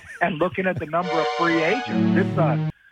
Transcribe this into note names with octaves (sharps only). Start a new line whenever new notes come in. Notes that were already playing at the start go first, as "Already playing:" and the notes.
A#4 D5 F#5 C6
F#5 G#5 D#6
A2 F#3
D#3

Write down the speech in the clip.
and looking at the number of free agents. It's a